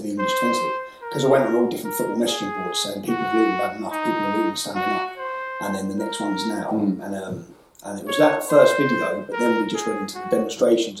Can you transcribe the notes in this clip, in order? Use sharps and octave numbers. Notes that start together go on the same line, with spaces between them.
C5
A#4
A#4
G#4
F#4
D#4
F#4
C5
A#4
C#5
C5
A#4
G#4
F#4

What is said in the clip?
the English Defence League because I went on all different football messaging boards saying people of Luton bad enough, people of Luton standing up and then the next one's now. And um, and it was that first video, but then we just went into the demonstrations,